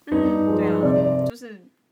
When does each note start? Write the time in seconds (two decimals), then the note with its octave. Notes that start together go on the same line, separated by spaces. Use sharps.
0.11 G2 D#4
0.47 F3 G#3
0.83 C3 D5